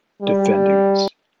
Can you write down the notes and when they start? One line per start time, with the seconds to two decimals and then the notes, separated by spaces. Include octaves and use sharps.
0.22 G3